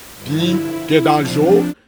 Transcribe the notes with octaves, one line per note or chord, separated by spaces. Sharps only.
G2 D3 F3 E4
F2 C3 F3 D4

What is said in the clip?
puis que dans le jour,